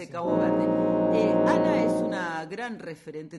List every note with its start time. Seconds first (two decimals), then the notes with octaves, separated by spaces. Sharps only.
0.25 A#1 F#3 G#3 C4 D#4